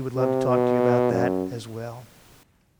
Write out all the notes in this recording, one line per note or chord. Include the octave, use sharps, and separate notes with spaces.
C3
B2
F#2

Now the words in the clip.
would love to talk to you about that as well.